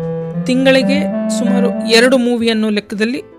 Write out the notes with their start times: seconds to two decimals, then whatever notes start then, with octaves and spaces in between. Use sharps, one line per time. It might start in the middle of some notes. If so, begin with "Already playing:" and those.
Already playing: E3
0.33 F3
0.80 G3
1.12 A3
1.43 G3
1.74 A3